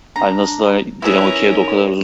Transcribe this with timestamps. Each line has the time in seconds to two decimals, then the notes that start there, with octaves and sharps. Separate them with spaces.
0.16 D4 A#5
1.02 C#4 E4 G#4 A#4 B4 E5
1.38 D#4